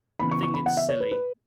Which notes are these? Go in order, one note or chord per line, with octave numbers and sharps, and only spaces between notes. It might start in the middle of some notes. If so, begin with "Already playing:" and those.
C#3 E3 B3 B5
C#6
C#6
B5
F#5
E5
C#5
B4
B4